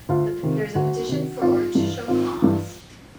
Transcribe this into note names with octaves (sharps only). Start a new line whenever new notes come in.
D2 F4
C3 D#3
D2 F#4
C3 D#3
G#1 F4
G2 E3
G#1 F4
G2 E3